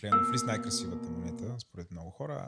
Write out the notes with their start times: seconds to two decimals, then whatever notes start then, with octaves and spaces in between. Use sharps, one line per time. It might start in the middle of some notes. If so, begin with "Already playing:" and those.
0.12 B2 A#3 E6